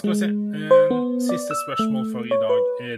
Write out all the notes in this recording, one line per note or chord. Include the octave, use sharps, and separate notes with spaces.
G#3
C5
B3
D5
E6
A3
C#5
B4